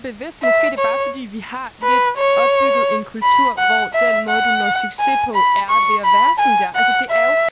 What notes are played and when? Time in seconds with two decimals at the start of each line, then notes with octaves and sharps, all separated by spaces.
0.42 E5
0.78 C#5
1.83 B4
2.18 C#5
3.23 B5
3.58 F#5
3.94 E5
4.29 F#5
5.00 G#5
5.35 B5
5.70 C#6
6.05 B5
6.39 G#5
6.75 F#5
7.10 E5